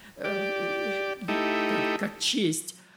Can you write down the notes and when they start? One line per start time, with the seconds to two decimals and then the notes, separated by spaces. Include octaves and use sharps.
0.24 G4 D5
1.28 A3 D#4 E4 G4